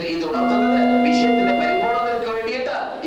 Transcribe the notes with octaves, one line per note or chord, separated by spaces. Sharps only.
B3 F5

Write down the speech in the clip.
ഇത് ഉണർത്തുന്നത് വിഷയത്തിന്റെ പരിപൂർണതയ്ക്ക് വേണ്ടിയിട്ട്